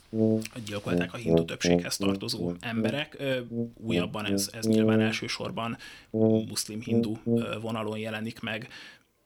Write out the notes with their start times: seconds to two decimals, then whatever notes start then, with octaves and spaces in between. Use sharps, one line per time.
0.13 A2
0.89 F2
1.27 E2
1.64 F2
2.01 G2
2.38 F2
2.77 A2
3.51 A#2
3.89 F2
4.26 G2
4.63 A2
6.14 A2
6.89 A#2
7.26 A#2